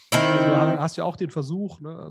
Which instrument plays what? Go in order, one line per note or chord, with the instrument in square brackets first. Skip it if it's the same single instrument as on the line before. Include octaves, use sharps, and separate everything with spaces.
[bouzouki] D#3 C4 E4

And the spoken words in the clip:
Also du hast ja auch den Versuch, ne?